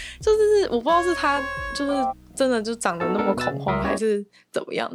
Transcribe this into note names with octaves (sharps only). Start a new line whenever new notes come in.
C#5
C5
E5 G5 D6
B3 D#4 F#4 A4 A5
G#3 B3 D4 A4 A#4
B2 B4 E6 A6
C#3
C#2 A#4 E5 C6 D#6
A#3 C#4 E4 G4 C#5 D#5